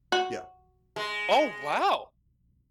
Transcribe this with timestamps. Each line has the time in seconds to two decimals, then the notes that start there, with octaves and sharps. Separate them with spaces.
0.12 F#4
0.96 G#3